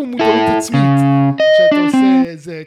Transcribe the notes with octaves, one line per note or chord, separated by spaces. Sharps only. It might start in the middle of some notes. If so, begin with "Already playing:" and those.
E4 A4
C#3
D#5
D4
C4